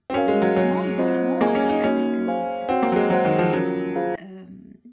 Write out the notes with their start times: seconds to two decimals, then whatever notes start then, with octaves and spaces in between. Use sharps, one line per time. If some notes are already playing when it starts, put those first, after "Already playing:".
0.10 C4
0.13 C#4 F#4 A#4 F5
0.28 G#3
0.42 F#3
0.56 F#3 G#4 C#5 G#5
0.98 C4 F4 C5 D#5 F#5
1.41 A#3 G#4 D#5 G#5
1.55 C#4
1.69 D#4
1.84 A#3 C#4 D#4 F#4
2.26 G#4 C5 F5 G#5
2.69 C4 F#4 C#5 F#5
2.83 A#3
2.92 F#3
2.96 G#3
3.10 F#3 G#4 C5 F#5
3.25 D#3
3.39 F3
3.53 F#3 C#4 F4 A#4
3.96 F4 G#4 C5 F5